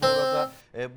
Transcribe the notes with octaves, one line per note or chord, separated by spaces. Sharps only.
C4